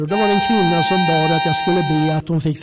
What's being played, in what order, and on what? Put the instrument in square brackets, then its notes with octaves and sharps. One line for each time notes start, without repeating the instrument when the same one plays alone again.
[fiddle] G5 A#5